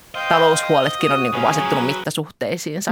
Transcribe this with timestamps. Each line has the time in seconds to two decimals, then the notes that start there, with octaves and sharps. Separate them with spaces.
0.15 C5 D#5 F5 G5
0.99 F#4 D#6
1.33 C#2 C#4 G#4 B4 F5
1.58 F#3